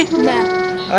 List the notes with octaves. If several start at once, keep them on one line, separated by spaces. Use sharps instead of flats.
E4
A4
F5
F#4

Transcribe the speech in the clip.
نه.